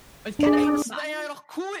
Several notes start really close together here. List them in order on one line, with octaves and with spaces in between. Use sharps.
D4 D5 G#4